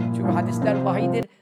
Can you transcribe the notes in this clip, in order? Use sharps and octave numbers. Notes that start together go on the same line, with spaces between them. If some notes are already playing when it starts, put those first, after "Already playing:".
Already playing: G2 A#2 F3 A#3 E4
G2 F3 A#3 E4
C3 F3 C4 F4
F3 C4 F4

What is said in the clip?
Çünkü hadisler vahidir.